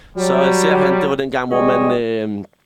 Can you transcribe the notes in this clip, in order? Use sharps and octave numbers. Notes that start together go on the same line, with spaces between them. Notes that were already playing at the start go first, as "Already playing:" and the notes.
F#3 G3
A1 G3 G#3 C#5 D#5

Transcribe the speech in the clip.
Så øh, ser han, det var den gang, hvor man, øh,